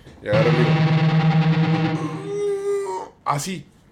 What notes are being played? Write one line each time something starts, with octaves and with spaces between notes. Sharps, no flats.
D#3 E3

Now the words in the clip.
y agarro y le digo, así.